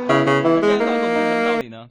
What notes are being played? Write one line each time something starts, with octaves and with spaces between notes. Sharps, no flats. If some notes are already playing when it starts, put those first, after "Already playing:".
Already playing: B3
C#3 E4
C#3
E3 E4
G#3
A#3 D#4
D#4